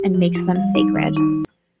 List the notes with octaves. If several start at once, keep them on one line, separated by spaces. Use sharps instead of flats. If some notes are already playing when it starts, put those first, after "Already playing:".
Already playing: G4
F3
F4
G3
D#4
D#3
D#4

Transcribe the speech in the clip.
and makes them sacred.